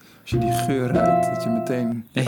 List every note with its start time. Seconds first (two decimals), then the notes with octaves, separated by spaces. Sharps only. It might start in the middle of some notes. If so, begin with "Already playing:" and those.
0.32 B2 F4
0.94 F3 F4 E5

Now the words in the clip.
als je die geur ruikt, dat je meteen de Ja.